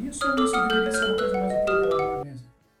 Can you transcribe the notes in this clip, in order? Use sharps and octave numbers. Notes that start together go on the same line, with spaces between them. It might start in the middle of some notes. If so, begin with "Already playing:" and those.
C#5 D#6 F6
A4 D6 E6
F#5 D#6 F6
A4 F6 G6
C#5
F6 G6
A4
B4 E6 F#6
F#5
D#5
G4 D#6 F6
B4
D6 E6
F#5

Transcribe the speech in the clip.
isso, ou isso deveria ser uma coisa mais do programador mesmo?